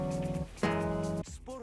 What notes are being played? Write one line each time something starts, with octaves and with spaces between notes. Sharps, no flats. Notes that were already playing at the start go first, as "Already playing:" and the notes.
Already playing: E2 D3 F#3 C#4
F#2 E3 G#3